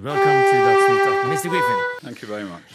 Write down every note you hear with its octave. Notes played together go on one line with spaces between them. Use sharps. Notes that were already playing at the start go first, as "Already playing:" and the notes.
G4
B4